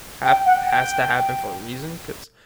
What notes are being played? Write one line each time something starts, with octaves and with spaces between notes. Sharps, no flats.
G5
F#5
G5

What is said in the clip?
have has to happen for a reason cuz